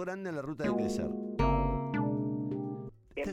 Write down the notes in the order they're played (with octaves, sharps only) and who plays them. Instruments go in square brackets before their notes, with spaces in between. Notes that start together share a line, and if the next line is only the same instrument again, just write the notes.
[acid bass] G#3 [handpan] A#3 F4 F#4
[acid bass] G1 [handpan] C#3 C4 E5 [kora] A#3
[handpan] B2 G#3 [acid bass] D4
[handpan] G4